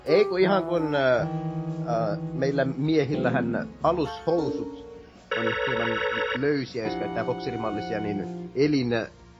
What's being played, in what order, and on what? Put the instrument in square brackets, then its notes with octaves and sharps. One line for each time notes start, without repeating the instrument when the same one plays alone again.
[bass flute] G4
E3
D4
[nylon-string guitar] D#3 E3
[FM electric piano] D#3 F3 G3 A3 B3 C4
D2
A4 F5 A5 C#6 G6
C#4 D4 A4 A#4
[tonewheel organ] A4 B4 C#5 A#5
[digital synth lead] F3 [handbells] D4 E4 G4 [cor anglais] F#5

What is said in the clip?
Ei kun ihan kun äh, äh, meillä miehillähän alushousut on hieman löysiä, jos käyttää bokserimallisia, niin elin